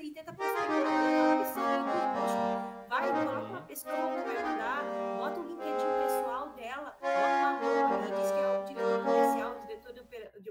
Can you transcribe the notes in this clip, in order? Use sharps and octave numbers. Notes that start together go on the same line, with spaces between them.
G4 A#4
F4 G#4
D#4 G4
C#4
C4 D#4
A#3 C#4
G#3 C4
G3 A#3
C4
A#3 C#4
C4 D#4
C4 D#4
D#4
C#4 F4
G4 A#4
F4 G#4
D#4 G4
G#3 C4
G3 A#3
G#3 C4
C#4 F4
A#3 C#4
G3 A#3
G#3
G3
G3 A#3
A#3 C#4